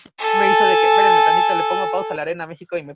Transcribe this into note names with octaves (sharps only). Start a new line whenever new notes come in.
A4 G#5